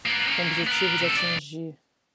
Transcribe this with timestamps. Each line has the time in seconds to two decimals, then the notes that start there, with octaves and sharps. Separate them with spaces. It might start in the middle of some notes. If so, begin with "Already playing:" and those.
0.06 A#3 B3
0.28 A#3 C#4
0.67 B3 A#4
1.00 C3 A4
1.17 B1 D5